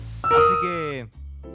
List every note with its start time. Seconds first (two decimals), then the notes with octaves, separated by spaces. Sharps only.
0.24 E6
0.31 A#4
0.38 D#6